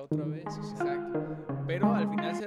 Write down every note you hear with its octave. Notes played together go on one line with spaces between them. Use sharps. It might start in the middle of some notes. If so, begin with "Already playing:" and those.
D#3
G#3
F4
D#3
C#3
G#3
F4